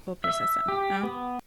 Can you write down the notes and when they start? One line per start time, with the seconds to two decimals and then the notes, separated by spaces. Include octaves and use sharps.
0.24 E5
0.68 G4
1.03 B3